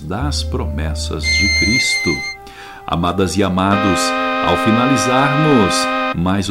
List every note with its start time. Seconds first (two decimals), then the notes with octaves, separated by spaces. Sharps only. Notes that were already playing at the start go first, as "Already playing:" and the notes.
0.20 D#2
1.24 C7
3.73 C4 D#5